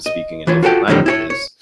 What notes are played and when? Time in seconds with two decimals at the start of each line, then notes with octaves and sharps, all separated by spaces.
0.06 D#5
0.47 E3 F4 C#5
0.63 F4 F#4 A4 G5
0.88 F2 A2 D3 D#3 F#3 G3
1.06 E4 G4 C#5
1.30 C#5